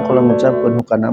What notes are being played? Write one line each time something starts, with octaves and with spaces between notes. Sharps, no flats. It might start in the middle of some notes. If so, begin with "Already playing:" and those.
Already playing: A3 B4
F#4
D5
F#4